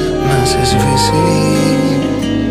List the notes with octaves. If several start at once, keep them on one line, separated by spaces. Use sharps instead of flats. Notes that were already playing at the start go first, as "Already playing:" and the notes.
G4
A#4
C4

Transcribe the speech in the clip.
να σε σβήσει.